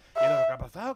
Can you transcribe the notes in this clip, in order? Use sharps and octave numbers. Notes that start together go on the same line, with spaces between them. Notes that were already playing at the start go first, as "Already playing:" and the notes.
E5